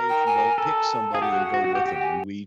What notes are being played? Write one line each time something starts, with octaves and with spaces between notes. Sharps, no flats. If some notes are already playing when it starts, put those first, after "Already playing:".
Already playing: A#4
G5
G#5
A4
G#4 F5
G4 F#5
F#4
F#4
F#4
G4
G4 G5
G#5